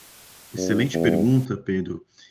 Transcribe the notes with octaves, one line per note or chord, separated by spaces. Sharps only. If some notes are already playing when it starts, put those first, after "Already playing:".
F#2
E2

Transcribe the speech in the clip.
Excelente pergunta, Pedro.